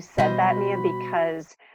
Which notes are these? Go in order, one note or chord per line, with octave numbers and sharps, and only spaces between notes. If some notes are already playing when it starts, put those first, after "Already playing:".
B2 G3 F#4 C5 D#5 B5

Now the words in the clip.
said that, Mia, because